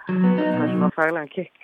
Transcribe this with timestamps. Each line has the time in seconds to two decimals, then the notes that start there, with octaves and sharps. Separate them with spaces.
0.09 F#3
0.24 B3
0.38 D#4
0.54 B2
0.67 F#3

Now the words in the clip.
maður fær svona faglegan kikk.